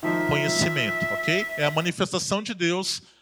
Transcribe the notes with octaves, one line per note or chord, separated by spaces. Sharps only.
D#3 F3 D#4 E5